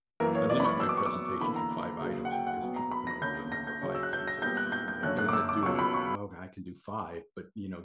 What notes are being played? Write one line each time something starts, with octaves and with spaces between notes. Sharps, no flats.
F#2 E3 A#3 A#4
C#5
D5
B5
C#6
B2 F#3 B3 E6
D6
C#6
D6
E2 D3 A#3 B5
A#5
D2 C#3 F#3 A#3
F#5
G5
F#5
B2 F#3 B3
A#5
B5
A#6
D2 D3 A#3 C#4 G6
A#6
G6
D2 C#3 F#3 C#4
E6
F#6
G6
A#6
A#2 G3 B3 G6
F#6
G6
G6
F#2 D3 A#3 C#4 F#6
F#6
D6
E6
D6
C#2 B2 F#3 C#4 C#6
B5
C#6